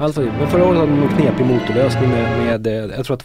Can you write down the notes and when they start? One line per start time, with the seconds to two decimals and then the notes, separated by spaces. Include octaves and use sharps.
0.11 E2 A2 E3 C4 D4 E4
0.75 E3 F3 G3 A3 D#4 E4
1.36 F4 E5 F5 A5 F#6 B6
1.71 F2 A#2 G#4 C#5 F5 G#5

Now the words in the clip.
Allt var givet. Men förra året hade de någon knepig motorlösning med, med eh, jag tror att det